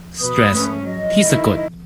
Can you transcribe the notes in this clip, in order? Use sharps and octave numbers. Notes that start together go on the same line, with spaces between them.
B2 B4 D#6
G#2 A3 C#4
F#3 D#5
D#3 E4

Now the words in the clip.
stress ที่สะกด